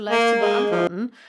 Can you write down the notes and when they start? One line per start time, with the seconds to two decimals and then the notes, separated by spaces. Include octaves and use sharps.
0.10 A#3
0.41 G#3
0.72 F3